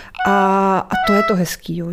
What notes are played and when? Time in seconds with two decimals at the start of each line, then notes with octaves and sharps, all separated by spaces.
0.20 F#5
0.94 F#5
1.04 E5